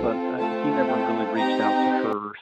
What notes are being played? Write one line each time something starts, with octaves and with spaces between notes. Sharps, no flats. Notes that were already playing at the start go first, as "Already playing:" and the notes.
Already playing: C4 F4 A4
A3 C4 F4 A4 A5
G5
C4 D#4 G4 A#5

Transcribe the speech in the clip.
but uh, he never really reached out to her.